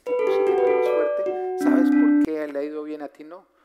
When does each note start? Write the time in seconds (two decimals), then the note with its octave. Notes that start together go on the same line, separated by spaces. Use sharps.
0.07 B4
0.19 A4
0.27 G4
0.47 F#4
0.58 B4
0.67 A4
0.86 D5
1.26 F#4
1.61 D4
1.66 C4
1.92 D4